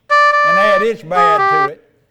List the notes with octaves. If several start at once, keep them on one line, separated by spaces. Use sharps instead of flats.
D5
D5
G#4
G4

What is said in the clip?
and add its bad to it.